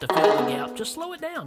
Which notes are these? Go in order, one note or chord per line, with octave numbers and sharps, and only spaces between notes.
F#3
D#3
G#3
D3
B3